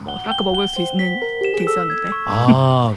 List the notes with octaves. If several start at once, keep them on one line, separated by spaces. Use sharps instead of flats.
F#5 G7
G5 G7
F#5 G7
C5 G7
B6
A#4 B6
G4 E7
G#4
A4 E6
G#6
C#6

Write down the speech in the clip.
먹었어 아까 먹을 수 있는 게 있었는데 아